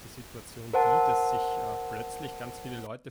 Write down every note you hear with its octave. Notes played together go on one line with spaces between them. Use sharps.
A#4 C5 F#5 A5